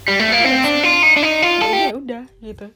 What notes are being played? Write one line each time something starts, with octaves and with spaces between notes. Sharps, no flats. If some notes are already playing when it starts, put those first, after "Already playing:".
G3
A3
A#3
C4
D4
F4
D#4
D4
D#4
F4
A4
G4